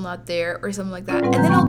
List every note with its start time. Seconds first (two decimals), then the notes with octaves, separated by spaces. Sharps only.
1.09 C#4 F4 D5
1.23 A2 G3 C4 B4 F#5 C6
1.36 D3 F3 G#3 A#5 G6
1.49 G2 B3 C4 G5 C#6 G6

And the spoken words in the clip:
not there, or something like that. And then I'll